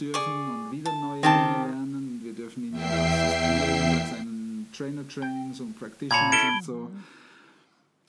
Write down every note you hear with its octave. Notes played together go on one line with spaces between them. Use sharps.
G#4 D5 C#6
A5
D#3 C4 G4 G5 A5
E2 E5 G5 C7
G5
A#2 C#5 A5 B5 G#6
C#4 E4 A4 D7 G7